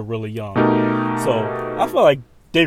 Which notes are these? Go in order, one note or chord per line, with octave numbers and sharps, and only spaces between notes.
B2 A3 D#4 G4 A#4